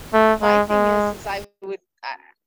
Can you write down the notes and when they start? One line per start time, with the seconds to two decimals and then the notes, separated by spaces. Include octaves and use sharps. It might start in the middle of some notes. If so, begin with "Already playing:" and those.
0.14 A3
0.42 G#3
0.70 G#3